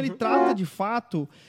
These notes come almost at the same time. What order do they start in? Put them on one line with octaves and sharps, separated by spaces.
F#4 C#4 F4 G3 A#3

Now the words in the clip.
ele trata, de fato,